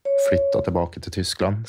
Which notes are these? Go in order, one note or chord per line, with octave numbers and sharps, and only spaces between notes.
C#5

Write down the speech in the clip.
flytta tilbake til Tyskland.